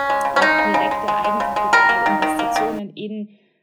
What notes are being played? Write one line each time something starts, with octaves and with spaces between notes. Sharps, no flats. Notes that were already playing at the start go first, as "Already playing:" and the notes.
Already playing: C#4
G#3
C#3
C#4
G#3 D#4
C#3
C#3
G#3
G#3
G#3
C#3
G#3
G3 A#4
A#3
D#3
D#3
A#3
D#3